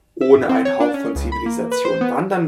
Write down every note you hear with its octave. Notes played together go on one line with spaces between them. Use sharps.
E5
C4
C#5
D4
C#4
C#2
B5
A#3
B4
C5
B3